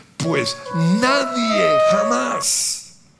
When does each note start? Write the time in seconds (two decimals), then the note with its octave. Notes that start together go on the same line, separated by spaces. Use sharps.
0.24 C#5
0.66 B4
1.08 E5
1.51 D#5
1.93 C#5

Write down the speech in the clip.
pues nadie jamás